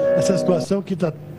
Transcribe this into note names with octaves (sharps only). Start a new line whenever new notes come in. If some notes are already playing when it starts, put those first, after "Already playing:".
Already playing: D#3 F#3 B3 D#4 C#5